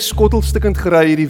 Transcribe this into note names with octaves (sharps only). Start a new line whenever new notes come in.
C#2 A#2